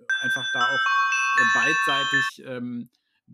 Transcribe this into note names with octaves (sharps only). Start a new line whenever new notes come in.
G6
G6
E6
C#6
E7
A6
E7
G7
A6